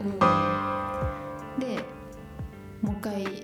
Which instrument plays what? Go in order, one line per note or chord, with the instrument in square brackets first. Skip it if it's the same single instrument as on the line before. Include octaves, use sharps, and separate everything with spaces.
[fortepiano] G2 [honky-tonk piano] C5 [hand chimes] D6 [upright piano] D#6